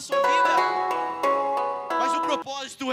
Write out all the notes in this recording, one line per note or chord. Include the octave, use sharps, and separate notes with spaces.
C#5
B2 B4
E4
G#3 F#4
E3
G#3 C#4
B3
B3 E4
E3